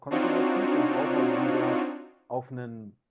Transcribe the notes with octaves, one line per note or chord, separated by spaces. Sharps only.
C4 D4 D#4 F4 F#4 C#5